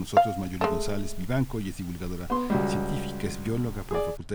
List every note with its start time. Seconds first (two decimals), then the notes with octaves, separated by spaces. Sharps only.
0.17 F5
0.61 G#3 A3
2.30 B3 C6
2.50 C#2 F#3 G3
3.91 G#4 D5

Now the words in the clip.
nosotros Mayori González Vivanco y es divulgadora científica, es bióloga por la Facultad